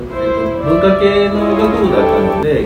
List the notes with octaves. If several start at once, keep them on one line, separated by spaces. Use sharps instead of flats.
E4 C5
D5 E5
E4 F4 G#4 C#5 D#5
D4 E4 G4 A4 C#5 G5